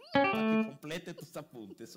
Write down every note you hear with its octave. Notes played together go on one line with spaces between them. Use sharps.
C#4
G4
A3